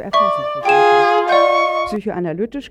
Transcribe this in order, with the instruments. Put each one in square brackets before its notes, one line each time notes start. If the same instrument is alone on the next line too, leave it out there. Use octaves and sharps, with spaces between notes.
[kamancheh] D5 [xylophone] E5 C#6
[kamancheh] F4 [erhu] G#4 [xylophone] G5 E7
[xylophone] D5 F#5 G6 [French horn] D#5 [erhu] C#6